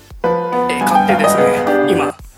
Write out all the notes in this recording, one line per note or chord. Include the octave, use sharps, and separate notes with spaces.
F3 B4
B3
G2 G#5
G5
G#1 F5
D#5
B3 G#4
D4 G4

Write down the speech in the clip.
えー、買ってですね、今、